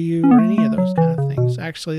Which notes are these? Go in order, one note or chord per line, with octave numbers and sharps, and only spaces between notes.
C#4
B3
A3
A3
F#3
E3
C#3
B2